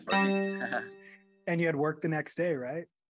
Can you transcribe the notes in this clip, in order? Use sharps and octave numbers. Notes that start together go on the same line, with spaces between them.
G3 A#6 E7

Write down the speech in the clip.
for me. and you had work the next day, right?